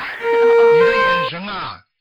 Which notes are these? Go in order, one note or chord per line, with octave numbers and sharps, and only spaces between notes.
A#4
C5